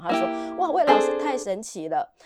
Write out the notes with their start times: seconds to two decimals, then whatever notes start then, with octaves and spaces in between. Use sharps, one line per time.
0.09 A#3 E4 G4
0.87 C4 D4 G#4 A4 C5